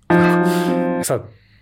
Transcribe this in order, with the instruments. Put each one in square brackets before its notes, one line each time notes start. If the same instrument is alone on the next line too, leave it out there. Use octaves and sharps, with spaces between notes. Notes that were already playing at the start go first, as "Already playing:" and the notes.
[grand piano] F3 [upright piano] D#4
[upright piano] F#3
C4